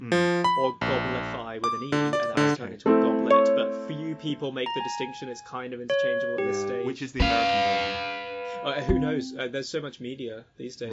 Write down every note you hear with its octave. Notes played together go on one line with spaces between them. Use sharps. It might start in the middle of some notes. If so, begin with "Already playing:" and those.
F3
B5
A#1
D6
D3
D5
D3
A3 C4 E4
C#5
A#5
G#5
C#5
G4
C#4 B4 F5
C4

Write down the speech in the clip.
Mm. Or goblify with an E, and that means turn into a goblet. But few people make the distinction. It's kind of interchangeable at this stage. Which is the American version. Uh, who knows? Uh, there's so much media these days.